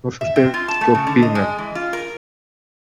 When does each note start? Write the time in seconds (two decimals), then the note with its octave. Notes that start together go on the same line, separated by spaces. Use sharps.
0.21 E5
0.36 C4
0.54 F4
0.68 A5
0.81 A3
0.95 C#3
1.07 D3
1.22 D#5
1.35 G#3
1.58 E3
1.75 F4
1.93 A#4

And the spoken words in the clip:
No sé ustedes qué opinan.